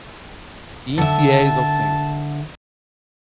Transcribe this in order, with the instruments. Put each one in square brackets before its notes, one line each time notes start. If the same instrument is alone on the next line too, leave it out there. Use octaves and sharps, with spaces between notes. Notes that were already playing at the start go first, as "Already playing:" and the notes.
[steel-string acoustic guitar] D3 E5 [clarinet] A5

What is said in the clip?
e infiéis ao Senhor.